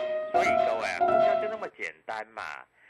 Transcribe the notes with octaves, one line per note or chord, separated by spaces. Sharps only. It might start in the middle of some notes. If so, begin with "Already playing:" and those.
Already playing: D#5
F5
E5
F5
E5